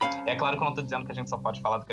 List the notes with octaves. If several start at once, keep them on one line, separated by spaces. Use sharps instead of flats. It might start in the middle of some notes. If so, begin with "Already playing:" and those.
C2 G#3 C#4 F5 B5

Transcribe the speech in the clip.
é claro que eu não tô dizendo que a gente só pode falar do que